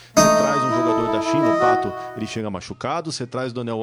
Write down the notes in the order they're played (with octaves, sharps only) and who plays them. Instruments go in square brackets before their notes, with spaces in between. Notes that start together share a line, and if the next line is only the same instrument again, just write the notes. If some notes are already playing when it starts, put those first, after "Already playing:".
[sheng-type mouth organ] A3 [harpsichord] D#4
[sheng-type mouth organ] D#5
D#5
E4
A4
E4
E4
D#5
F#4